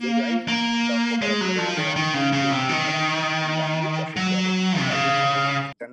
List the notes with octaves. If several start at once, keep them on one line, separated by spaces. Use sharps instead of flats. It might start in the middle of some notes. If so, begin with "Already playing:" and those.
Already playing: A#3
A#3
G#3
F#3
F3
D#3
D#3
C#3
C#3
C3
D#3
F#3
C3
C#3